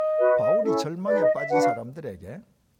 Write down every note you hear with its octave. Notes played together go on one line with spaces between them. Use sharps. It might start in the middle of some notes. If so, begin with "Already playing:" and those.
Already playing: D#5
F#4 B4
C#4 E4 A4
D#4 G#4 B4 D5
D#5
E5
D4 F#4 B4 F#5
F5